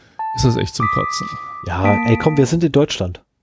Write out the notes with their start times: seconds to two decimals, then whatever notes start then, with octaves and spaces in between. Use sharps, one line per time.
0.19 A5
0.80 D6 D#6 B6
1.84 A#3 A5 D#6 B6 D7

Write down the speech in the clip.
ist das echt zum Kotzen. Ja, ey, komm, wir sind in Deutschland.